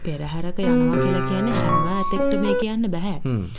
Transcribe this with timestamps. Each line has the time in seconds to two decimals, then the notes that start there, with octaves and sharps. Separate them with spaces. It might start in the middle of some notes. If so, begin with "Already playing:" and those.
0.63 B3
0.93 C3
1.50 A#1
1.69 C#6
2.16 C#4
2.45 B4